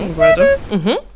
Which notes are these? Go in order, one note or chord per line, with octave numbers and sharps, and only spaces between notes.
E5
C#5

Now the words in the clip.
schicken wollte. Mhm.